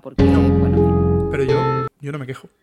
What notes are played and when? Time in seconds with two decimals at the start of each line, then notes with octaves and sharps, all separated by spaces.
0.19 F1 F2 G3 C#4 G#4
0.73 E4 G#4
1.48 C3 A4